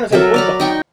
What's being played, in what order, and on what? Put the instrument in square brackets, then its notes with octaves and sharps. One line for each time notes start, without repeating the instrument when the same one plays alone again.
[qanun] F#3 A4 A#4 E5
D5 A#5 B5
D#4 G5 C#6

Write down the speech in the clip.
no es el punto.